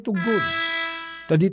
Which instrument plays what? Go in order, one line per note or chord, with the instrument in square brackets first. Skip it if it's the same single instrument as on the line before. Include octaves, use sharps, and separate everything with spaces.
[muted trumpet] E4